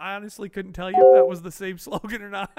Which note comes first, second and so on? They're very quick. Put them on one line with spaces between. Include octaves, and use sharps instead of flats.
F#5 G4 C5